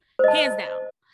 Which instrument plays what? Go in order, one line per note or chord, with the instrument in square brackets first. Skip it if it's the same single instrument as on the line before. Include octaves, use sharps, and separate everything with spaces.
[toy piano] C5
D#5
A5